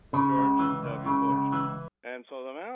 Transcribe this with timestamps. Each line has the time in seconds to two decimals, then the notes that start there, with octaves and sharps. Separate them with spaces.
0.13 C#3
0.36 C#2
0.59 E3
0.83 C#2
1.06 C#3
1.30 C#2
1.52 E3